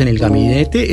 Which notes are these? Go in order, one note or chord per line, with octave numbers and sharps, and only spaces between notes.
D#3
C#3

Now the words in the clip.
en el gabinete.